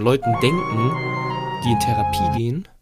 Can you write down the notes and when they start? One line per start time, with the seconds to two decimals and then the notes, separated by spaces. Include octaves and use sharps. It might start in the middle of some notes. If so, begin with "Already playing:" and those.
0.22 C3 D#3 F#3 F5
0.34 C#6
0.40 C6
0.58 C#6
0.76 C#6
0.94 C6
1.30 A#5
1.65 F2 C#3 G#3 C4 G#5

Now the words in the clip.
Leuten denken, die in Therapie gehen